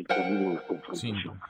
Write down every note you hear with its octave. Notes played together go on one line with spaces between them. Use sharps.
A#4 C5 F#5 G5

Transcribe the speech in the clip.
el camino de la confrontación.